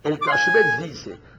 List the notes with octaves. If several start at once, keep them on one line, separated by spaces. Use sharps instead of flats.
D6
C6
G#5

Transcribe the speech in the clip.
El Tashbetz dice,